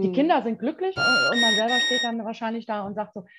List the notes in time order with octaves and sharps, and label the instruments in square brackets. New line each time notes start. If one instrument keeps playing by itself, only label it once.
[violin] F6
A#6
A#6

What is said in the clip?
die Kinder sind glücklich und, und, man selber steht dann wahrscheinlich da und sagt so,